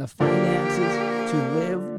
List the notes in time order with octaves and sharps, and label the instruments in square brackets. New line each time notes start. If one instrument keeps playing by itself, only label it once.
[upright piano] D3 F3 D4 [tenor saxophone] A#3 [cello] G4